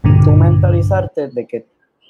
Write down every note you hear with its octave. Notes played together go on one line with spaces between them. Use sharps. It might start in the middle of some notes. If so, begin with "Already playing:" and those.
B1 G2 A#2 D3